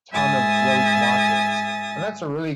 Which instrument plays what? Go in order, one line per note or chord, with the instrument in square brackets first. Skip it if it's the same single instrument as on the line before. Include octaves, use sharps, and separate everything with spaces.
[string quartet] G#2 E5 G#5 D#6 A6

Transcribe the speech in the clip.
ton of growth markets. And that's a really